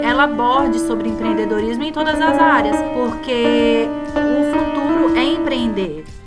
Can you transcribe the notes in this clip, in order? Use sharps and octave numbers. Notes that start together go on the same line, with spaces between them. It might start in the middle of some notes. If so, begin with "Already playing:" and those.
Already playing: D4
E4
E4
D#4
D#4
D4
C#4
D4
D#4
D4
D4
D#4
E4